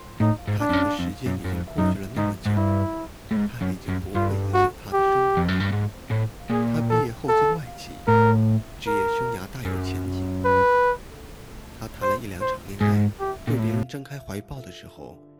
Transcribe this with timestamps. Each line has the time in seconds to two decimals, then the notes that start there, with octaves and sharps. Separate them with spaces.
0.20 A2 D#4
0.47 G#2
0.60 D4
0.69 F2
0.73 F#2
0.99 F2
1.26 F#2
1.44 F#2
1.52 F2
1.78 F#2 D#4
2.17 G#2 D#4
2.46 G#2
2.57 G2 E4
3.31 A2
3.36 G#2
3.62 F#2
3.89 F#2
4.15 G2 F4
4.54 F#4
4.93 G4
5.37 F2
5.49 F#2
5.61 G2
5.72 G#2
6.11 A2
6.50 A#2 G#4
6.90 A4
7.29 A4
8.08 A2 A#4
8.87 A#4
9.65 F#2
10.45 B4
12.02 C5
12.41 C5
12.80 G#2 G#4
13.20 G4
13.47 A#2
13.59 A2